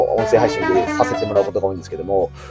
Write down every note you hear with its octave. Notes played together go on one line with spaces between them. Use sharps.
G#3
D3
A4
D#4
A3
D4
B3
E5
G3